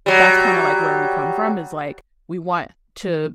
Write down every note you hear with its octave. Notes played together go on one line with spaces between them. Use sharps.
F#3 G3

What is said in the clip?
that's kind of like where we come from is like we want to mm-hmm.